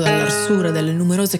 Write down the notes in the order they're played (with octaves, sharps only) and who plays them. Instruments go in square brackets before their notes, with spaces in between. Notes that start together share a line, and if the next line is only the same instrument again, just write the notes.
[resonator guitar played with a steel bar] G#3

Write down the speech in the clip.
dall'arsura delle numerose